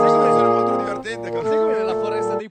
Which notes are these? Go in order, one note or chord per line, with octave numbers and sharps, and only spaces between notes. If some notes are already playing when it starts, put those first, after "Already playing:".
Already playing: D#3 A#3 G#4
A#2
C4
A#2
A#4
A3 A4
A#2
G3